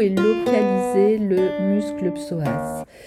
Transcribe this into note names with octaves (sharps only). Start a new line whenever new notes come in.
F4
B3
D4
D#2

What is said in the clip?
est localisé le muscle psoas.